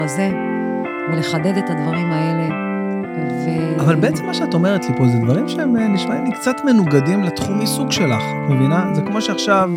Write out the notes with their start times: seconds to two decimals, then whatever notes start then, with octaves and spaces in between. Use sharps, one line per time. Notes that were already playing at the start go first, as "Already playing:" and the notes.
Already playing: D4 G4 C5 E5
0.30 F3 A3 C4 G4
0.84 D4 F4 C5 E5
1.39 B3 D4 G4
1.93 D4 A4 C5 E5
2.49 G3 D4 G4 C5 E5
3.03 F3 B3 F4
3.58 F3 C4 E4
4.13 F3 B3 D4 A4
4.67 B3 F4 A4
5.23 F3 B3 D4
5.77 F3 B3 F4 A4
6.32 D4 A4 E5
6.86 D4 G4 B4 E5
7.41 D3 A3 C4
7.96 D3 A3 D4 A4 C5
8.51 G3 D4 A4 D5
9.06 C4 E4 G4 B4
9.60 F3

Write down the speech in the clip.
הזה, ולחדד את הדברים האלה, ו... אבל בעצם מה שאת אומרת לי פה זה דברים שהם אה, נשמעים לי קצת מנוגדים לתחום עיסוק שלך, את מבינה? זה כמו שעכשיו